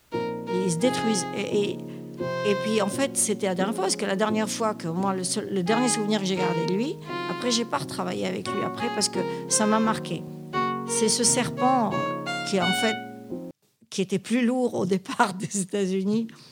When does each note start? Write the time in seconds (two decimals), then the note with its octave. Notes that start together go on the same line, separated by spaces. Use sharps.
0.12 A#2 F3 C4 D#4 A#4
0.47 A#4
0.82 C3 F3 C4 D#4 G#4
1.51 C#3 F3 A#3 D#4
2.20 C3 F3 C4 C5
2.89 A#2 F#3 C#4
3.59 F3 G#3 C#4
4.29 A#2 F3 C4 D#4
4.97 C3 F#3 C#4
5.67 D#3 F#3 C4 D#4 G#4
6.36 D#3 G#3 D#4 A#4
7.06 C#3 F#3 C4 D#4 F4
7.76 C3 F#3 C4 D#4
8.45 A#2 F#3 C#4 F#4
8.80 G#4
9.14 C#3 F3 G#3 C4 A#4
9.49 C5
9.84 D#3 F#3 A#3
10.53 C#3 F#3 A#3 F#4
10.88 A#4
11.22 C3 D#3 A#3 A#4
11.57 C#5
11.92 C#3 F3 A#3 D#4 C#5
12.26 F5
12.61 A#2 G#3 C#4 F#5
13.30 F3 C4 D#4